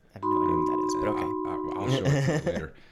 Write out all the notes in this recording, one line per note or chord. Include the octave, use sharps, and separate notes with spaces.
D#4 F#4 B5 C6